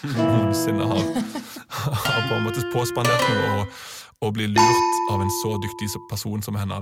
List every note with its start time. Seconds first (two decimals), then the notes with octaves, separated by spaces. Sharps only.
0.14 A#2 E3 E4
2.05 F4
3.05 D4
3.19 C4 B4
4.56 F4 A5 B5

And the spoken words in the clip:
noensinne har, har på en måte påspandert noe, og, og blir lurt av en så dyktig person som henne,